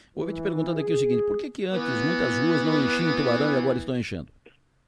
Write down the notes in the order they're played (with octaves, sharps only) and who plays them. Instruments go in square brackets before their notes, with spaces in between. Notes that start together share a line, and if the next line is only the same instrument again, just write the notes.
[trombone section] E3
G#4
[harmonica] E3 B3